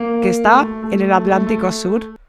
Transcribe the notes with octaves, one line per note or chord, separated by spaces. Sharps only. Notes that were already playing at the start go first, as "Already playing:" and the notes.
Already playing: A#3
A3
A3
A3
A3
A3